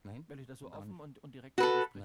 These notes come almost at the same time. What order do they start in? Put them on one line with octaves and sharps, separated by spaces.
F#4 B4 A4